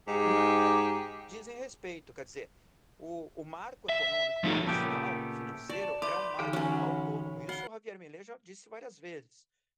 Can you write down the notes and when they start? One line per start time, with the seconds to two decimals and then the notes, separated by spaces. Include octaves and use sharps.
0.07 G#2 D#4 G4
3.89 E5
4.44 F3 A3 C#4 D#4 F#4 A4
4.66 A#2 C#3 A3 B3 G4
5.70 F#4 D5 A5
6.02 B4 D5 E5 C6 D6
6.39 D3 E3 D#4 G5
6.53 F#3 C#4 C#5 B5
7.49 F#4 F5 F#5 G7